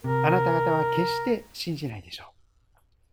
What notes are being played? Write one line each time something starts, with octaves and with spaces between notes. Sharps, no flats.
C3 A#4